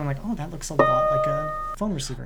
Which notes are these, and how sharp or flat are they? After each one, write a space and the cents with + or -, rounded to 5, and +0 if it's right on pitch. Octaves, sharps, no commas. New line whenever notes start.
D#5 -15